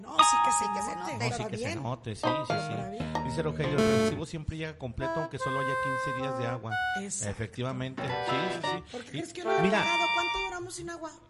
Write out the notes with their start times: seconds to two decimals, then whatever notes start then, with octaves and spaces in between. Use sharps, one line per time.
0.19 G#5 A#5 D#6
2.23 D#4 C5 B5
2.50 D#3 F5
3.00 D#2
3.15 A#5
3.64 B1 D3 F3
3.78 G2 B2 A3
5.01 E4
5.40 C5
6.19 C4
6.71 F#5
7.97 E1 F#2 B4 C#5 G5
8.10 G4 B4 D5 F#5 A5
8.27 B2 F4 E5 B5 E6
8.64 D3 F#4 D5 A#5
9.45 A3 G4
9.75 A#5 D6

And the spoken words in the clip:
No, sí que, No, se, sí que se note. No, sí que se note, sí, sí, sí. Dice Rogelio, el recibo siempre llega completo aunque solo haya 15 días de agua. Exacto. Efectivamente, sí, sí, sí. ¿Por qué crees que yo no le he mira, pagado? ¿Cuánto duramos sin agua?